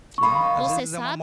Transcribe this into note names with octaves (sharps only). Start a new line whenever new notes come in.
C#6
D#3 A#3 F4 B5